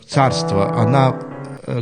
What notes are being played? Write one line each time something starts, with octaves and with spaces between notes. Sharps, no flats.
D3 E3 D4
D3 D4
C#3 C#4
D3 D4
C#3 C#4
C3 C4
C3 C4
C#3 C#4